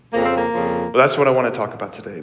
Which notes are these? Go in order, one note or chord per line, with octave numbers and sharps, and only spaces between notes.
F2 C#3 F3 A#3
C4
A#3
F2 C#3 F3